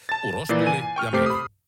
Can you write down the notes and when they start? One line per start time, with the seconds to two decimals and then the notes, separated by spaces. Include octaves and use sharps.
0.09 A5 A6
0.49 A#2 E3 D5 C7
0.66 G#5 D#7
0.96 G5 C#6 F6
1.13 C3 A3 G4 C5 D6 C7
1.26 B5 D#6